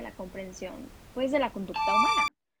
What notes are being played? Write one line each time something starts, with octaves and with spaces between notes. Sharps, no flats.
A5 D6